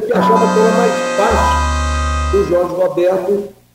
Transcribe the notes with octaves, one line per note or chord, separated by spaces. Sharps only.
G2 F#3 B3 A5
F3 C#4 C5 D#5
D2 B3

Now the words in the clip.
porque achava que era mais fácil o Jorge Roberto